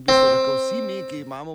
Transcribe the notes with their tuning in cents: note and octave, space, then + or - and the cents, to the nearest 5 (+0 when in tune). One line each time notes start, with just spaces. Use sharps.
C4 +10